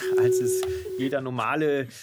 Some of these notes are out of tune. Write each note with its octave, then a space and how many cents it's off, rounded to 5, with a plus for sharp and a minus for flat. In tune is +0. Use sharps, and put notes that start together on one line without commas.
F#4 +15